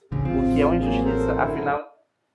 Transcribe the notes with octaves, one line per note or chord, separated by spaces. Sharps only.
A1 D2 C#3 C#4 G#4
A1 F3 C4 F4
F#3 A#3 G#4
A4 A#4 C5
F#2 D3 E4